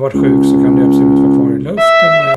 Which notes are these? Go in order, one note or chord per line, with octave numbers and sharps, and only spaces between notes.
C#2
E5